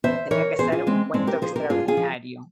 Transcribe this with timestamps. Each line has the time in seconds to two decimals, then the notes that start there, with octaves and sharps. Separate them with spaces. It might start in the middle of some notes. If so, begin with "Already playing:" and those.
0.04 E2 C5 E5
0.31 E3 A#4 C#5
0.59 E2 G#4 C5
0.72 F4 G#4
0.86 E3 G#3 C4
1.14 G2 G#3 C4
1.27 G4 A#4
1.42 F3 G#4 C5
1.56 G4 A#4
1.69 G2 F4 G#4
1.88 F4 G#4
1.97 F3